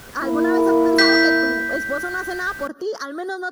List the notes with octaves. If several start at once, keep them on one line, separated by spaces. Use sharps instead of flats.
A#3 E4
G6 B6